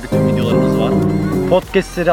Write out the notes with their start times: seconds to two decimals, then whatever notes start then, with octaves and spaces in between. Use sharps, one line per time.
0.12 G#2 D#3 G3 C5
0.51 C2 C3 D#3 G3 C5
0.91 G2 D#3 F#3
1.31 C#3 F#3